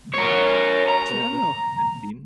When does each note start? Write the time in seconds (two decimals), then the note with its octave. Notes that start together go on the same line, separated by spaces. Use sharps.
0.14 A#4 C#5
0.88 A#5